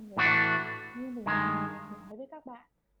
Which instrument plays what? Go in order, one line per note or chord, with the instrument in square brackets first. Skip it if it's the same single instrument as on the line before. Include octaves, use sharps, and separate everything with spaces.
[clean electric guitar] A2 E3 A3 D4 F#4
G2 D#3 G#3